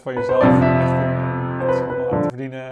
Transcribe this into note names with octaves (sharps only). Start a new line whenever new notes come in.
B4
C5
F2 C3 F3 D5
E5
C5
B4
B4
D3 F3